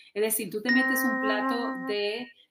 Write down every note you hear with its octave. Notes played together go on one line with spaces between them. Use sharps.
C4 A#6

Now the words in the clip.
Es decir, tú te metes un plato de